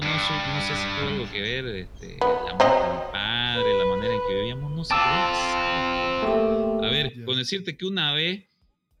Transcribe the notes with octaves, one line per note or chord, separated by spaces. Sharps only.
G2
B3
F#3 C4 D#5
B4
B4
C4 F4 A5 D6 E6
A3 A#3 G4